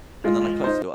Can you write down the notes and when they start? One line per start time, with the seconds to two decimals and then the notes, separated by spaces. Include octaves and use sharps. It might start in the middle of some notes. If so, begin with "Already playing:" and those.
0.24 G#3 F4
0.64 D#4 C5